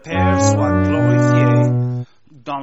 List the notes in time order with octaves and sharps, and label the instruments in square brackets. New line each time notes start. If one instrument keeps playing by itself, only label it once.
[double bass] F#2 [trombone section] C#4
[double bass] G#2
[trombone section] D4
[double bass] F#2
B2